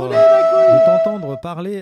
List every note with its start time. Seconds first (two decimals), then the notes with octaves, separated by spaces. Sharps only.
0.12 E5